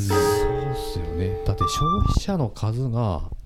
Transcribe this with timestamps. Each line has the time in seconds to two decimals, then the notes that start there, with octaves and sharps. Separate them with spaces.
0.10 D#4 G#4 A4 C#5 G5
1.61 D6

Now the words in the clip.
そうっすよね。だって消費者の数が